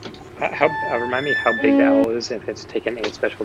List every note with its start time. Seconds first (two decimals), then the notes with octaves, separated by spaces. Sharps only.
0.58 A5
1.11 A6
1.57 C#4